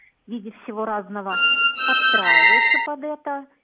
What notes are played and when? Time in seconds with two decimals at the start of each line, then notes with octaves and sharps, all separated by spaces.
1.33 F6
1.77 E6 G6
2.25 A#5 B6 C7